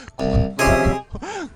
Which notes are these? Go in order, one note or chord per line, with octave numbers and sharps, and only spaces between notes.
C2
C3 F3 C#4 G4 G#4 C5 D#5 E5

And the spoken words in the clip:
こうこう